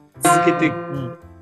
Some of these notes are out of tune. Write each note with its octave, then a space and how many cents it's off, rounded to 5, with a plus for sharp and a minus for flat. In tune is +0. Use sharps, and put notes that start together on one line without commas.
F3 -35 F4 +0